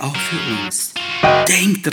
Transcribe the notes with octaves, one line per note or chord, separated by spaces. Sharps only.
F#3 A#4
F4 F#4
F#1 F#4 G#4 D5 D#5 G5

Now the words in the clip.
auch für uns, Denkt